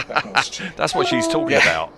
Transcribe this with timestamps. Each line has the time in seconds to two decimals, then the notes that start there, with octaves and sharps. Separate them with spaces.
0.92 F#5
0.99 F#4
1.05 F5
1.11 E4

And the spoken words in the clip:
that true. That's what she's talking Yeah. about.